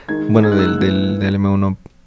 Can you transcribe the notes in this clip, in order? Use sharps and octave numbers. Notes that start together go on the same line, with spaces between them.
D#3 G#3 D#4 G#6
D#3 G#3 D#4 G#6
F#6
E6
F#6
A2 E3 B3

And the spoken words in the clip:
bueno, del, del, del M1